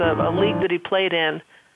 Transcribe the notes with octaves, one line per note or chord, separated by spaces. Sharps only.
A2 D#4
A1
F3 D4